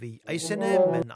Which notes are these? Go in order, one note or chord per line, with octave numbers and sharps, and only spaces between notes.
A2
E3
G3
F#3
E3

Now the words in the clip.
vi eisene, men